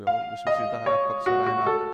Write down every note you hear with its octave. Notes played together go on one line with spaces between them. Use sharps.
F5
D#5
C#5
F#4
F#4
A4